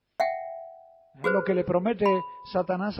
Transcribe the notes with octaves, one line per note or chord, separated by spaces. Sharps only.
E5 F#5 G5
F#4 G#4 B4 C5
B5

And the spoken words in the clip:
Eh, lo que le promete Satanás